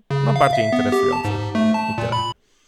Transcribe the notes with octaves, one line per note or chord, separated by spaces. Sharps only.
C#3
F5
E5
B3
G4
A5
G#2
A3
A5
A#2
B5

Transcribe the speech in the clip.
no, bardziej interesujące. I tyle.